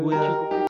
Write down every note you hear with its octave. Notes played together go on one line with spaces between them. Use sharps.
G4 A#4 D#5 A#5
D#4 G4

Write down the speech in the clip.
de un chico que